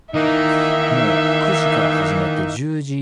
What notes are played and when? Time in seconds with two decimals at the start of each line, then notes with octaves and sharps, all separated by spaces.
0.14 D#3 E3 A#3 D#4 E5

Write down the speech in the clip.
もう9時から始まって10